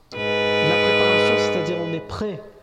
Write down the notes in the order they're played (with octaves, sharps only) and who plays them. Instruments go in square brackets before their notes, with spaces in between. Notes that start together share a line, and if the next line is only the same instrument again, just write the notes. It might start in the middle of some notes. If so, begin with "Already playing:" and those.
[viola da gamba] G#2 B4